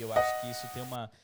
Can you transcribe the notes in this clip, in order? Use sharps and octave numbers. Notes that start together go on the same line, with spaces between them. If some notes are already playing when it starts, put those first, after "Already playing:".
D#5 F#5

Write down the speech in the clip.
eu acho que isso tem uma